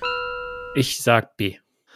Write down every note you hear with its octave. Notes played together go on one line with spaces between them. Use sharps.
B4 E6 F6